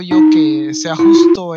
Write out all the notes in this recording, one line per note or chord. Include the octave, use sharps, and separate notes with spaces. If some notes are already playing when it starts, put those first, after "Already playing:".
D#4
E4
F4